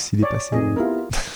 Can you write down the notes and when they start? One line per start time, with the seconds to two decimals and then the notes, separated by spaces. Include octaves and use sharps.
0.23 C#5 D5
0.52 F1 D#4 G#4 D#5
0.76 B3 E4 F4 G4 A#4